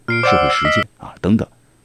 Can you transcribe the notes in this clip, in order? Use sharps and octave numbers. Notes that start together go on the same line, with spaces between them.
A#2 F6 C7 D7
C5 D5 F#5 D6 E6
E6 F6
D#5 B6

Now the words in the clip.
社会实践啊等等。